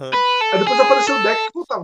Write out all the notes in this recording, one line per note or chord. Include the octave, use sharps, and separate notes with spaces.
B4
A4
G#4
A4